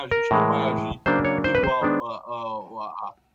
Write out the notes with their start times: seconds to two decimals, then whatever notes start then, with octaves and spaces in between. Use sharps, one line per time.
0.11 A#4
0.31 A2 E3 G#3
1.06 C#3 F#3 A#3 D4 C5
1.25 C#5
1.44 C5
1.55 B4
1.64 C5
1.82 D#3 G#3 B3 D4